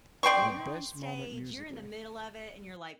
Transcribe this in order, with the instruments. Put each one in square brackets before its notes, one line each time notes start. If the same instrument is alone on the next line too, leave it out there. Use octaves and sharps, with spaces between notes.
[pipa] D5 G5 C6 C#6